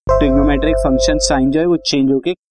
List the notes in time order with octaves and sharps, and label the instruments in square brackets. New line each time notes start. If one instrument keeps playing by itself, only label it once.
[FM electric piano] G1 C5 E5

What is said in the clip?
ट्रिग्नोमेट्रिक फ़ंक्शन साइन जो है वो चेंज होके